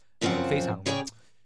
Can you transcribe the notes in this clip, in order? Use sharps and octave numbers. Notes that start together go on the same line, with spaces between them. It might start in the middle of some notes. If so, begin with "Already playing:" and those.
F#2 C#3 F3 C4 F5 F#5
C#3 G#4 C#5 D5 F5 G5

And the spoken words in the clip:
呃非常。